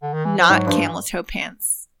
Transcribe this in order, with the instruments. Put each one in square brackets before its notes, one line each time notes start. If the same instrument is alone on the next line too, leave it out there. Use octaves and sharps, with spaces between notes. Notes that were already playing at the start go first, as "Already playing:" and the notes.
[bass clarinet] D3
D#3
E3
F3
[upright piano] G#2 [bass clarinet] F#3
[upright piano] G2 [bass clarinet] F3
[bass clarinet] E3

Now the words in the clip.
not camel toe pants.